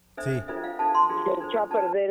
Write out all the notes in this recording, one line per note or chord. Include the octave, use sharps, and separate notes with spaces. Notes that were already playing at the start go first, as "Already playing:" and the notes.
D4 A4 C5 E5
D4 F4 A4 C5 E5
F5
D4 A4 C5 A5
C6
D4 F4 G#4
D4 A4 C5
D4 F4 B4 A5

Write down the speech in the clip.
sí. Se echó a perder